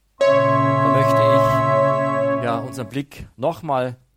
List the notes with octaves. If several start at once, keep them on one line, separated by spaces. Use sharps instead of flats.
A#2 C#3 C#4 C#5 E5 C6